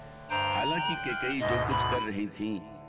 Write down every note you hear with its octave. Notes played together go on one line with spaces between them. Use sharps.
G2 C5 G5 A#5
G5 F#6
F6
D2 G#2 B2 D#5
B5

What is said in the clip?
हालाँकि केकई जो कुछ कर रही थी,